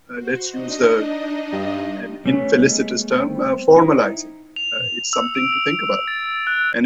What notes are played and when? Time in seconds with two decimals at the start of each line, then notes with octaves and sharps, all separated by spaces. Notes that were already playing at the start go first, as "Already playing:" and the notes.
0.15 F#4 C5
0.49 D4 D#4 D#5
1.52 G2
2.26 G3 A3 B3 C#4
2.60 G#3
3.25 C4
3.76 D#4 E4
4.56 F7
5.13 E6
5.35 D7
6.08 A6
6.47 F#6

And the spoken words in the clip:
uh, let's use a, an infelicitous term, formalizing? It's something to think about. And